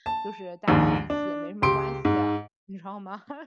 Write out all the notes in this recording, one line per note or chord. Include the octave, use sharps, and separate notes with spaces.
A5
A#1 D#2 G#2
D4
C#2 G4 C6 D7
G#2